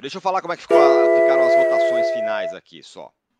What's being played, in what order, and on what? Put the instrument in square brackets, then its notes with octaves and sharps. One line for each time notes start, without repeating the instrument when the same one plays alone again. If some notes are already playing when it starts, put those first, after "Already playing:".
[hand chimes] F4 G#4 B4 [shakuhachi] E5